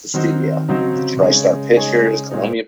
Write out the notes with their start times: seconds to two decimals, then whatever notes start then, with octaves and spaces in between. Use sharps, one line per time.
0.14 D#3 F#3 C4 D#4 F#4 C5
0.68 C#3 F#3 C4 D#4 F#4 C5
0.95 C#3
1.17 C3
1.22 C#3 G#3 D#4 G#4 C#5
1.76 G#3 D#4 G#4 C#5
2.31 A#2 G#3 D#4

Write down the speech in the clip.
the studio? Is it TriStar Pictures, Columbia